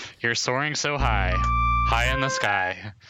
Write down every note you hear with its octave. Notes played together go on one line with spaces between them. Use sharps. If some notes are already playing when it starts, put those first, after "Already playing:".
A#1
D6
C5
G#5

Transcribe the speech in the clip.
you're soaring so high, high in the sky.